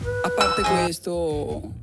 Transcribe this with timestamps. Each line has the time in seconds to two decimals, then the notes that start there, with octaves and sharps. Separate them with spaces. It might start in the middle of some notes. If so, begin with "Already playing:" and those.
0.03 B4
0.41 E6
0.64 F3 D#4 G#4